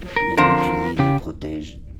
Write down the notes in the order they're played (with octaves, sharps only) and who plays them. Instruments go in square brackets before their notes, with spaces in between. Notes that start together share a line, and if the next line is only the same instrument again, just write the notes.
[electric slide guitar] A#4
[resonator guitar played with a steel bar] D3 F3 C4 [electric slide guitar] A#4
[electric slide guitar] C#3 G4